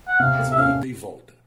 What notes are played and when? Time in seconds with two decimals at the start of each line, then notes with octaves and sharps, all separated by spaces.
0.08 F#5
0.19 C3 F5
0.39 A3
0.52 E5
0.58 C#4 F5